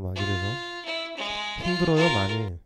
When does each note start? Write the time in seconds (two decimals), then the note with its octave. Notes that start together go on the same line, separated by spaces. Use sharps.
0.16 F4
0.85 E4
1.17 G#3
1.62 F4
1.96 F4 A#4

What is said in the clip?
막 이래서 힘들어요, 많이.